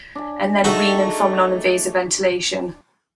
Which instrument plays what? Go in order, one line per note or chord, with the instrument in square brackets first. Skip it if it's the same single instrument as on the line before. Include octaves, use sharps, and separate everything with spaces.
[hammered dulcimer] D4 G#5
[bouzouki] A3 E5 [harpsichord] D#4 F#4 [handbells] G#4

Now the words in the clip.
and then weaning from non-invasive ventilation.